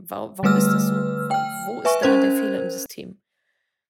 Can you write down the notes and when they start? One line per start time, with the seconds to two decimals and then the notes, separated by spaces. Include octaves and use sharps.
0.43 D3 G3 A3 B4 E6 F6
1.31 G5 F6
1.85 B4 E5 G#5 C#6
2.02 C#4 A#4 C5 G#6